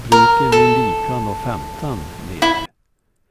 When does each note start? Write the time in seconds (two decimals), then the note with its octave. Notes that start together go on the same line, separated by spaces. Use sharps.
0.12 A#4
0.52 A4
2.42 E4